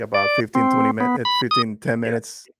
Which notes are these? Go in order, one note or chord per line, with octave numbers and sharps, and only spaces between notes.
D5
C4
B3
B5
D#6